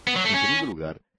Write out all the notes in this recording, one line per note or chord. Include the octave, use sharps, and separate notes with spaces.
B3
F#3
A3
C#4